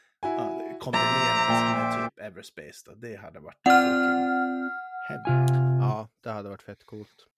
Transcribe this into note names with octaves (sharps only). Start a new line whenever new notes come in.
E4 F#4 G#5
A#1 C5 E5 A#5 D6 A6
A#2 G5
C4 F4 D5 F#5 F6
C3 F4 G#5